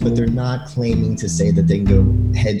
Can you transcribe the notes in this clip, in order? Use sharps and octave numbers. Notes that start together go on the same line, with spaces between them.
A#1 F4
D3
E2 E3
B1 G2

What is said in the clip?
but they're not claiming to say that they can go head